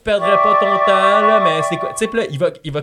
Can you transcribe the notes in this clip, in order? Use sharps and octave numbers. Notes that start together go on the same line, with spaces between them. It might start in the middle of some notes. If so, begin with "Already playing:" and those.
D5 E5 G5 C#6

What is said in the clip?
perdrais pas ton temps, là, mais c'est quoi, tu sais, là, il va, il va